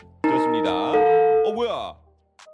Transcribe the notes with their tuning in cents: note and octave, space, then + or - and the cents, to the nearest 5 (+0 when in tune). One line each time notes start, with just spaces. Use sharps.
D#4 +0 A#4 +0 A#5 +0
A4 +0 F5 +40